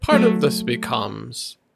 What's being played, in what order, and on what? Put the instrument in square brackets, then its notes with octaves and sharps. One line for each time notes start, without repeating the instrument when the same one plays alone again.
[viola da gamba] F#3 A3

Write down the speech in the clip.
Part of this becomes